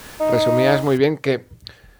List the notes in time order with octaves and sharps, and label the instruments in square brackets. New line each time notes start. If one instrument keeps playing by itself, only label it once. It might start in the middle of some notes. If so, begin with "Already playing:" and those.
[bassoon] D#4